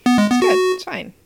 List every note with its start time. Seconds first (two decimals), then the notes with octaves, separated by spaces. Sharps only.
0.06 B3
0.18 G#3
0.30 B3
0.42 F#4